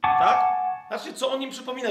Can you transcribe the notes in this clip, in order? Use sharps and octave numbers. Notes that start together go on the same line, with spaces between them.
F#5 G#5 A5 C#6 D6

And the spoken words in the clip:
tak? Zobaczcie, co on im przypomina.